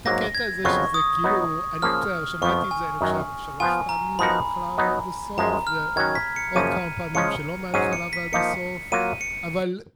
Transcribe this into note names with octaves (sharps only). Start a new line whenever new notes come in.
G#2 F#3 A#3 A#6
G#6
F2 C#3 F#3 B3 F4 C#6
D#6
F#3 B3 D#4
F3 A#3 C#4 G#4 F6
F2 F3 B3 C#6
G#5
F#2 D#3 F#3
F3 B3 F4 G#5
A#5
F3 B3 D#4 F#4 A#4 B5
F#3 B3 D#4
F#2 F3 G#3 A#5
F6
D#3 F#3 C#4 F#4 G#6
B6
C#7
F#2 C#3 F3 A#3 C#4 D#7
C#3 F3 G#3 C#4 C#7
G#2 F#3 C#4 G#4 D#7
C#7
B6
F3 A#3 D#4 A#4 C#7
F#3 A#3 F4 A#4 D#7
C#7